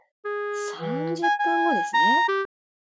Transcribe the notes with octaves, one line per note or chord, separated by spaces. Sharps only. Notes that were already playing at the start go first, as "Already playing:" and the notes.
G#4
E3
G#5
G#5
A#5
G4